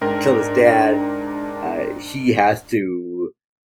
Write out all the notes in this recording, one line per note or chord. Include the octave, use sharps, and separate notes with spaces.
G#2 D4 A#4 G5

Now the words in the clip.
killed his dad, uh, he has to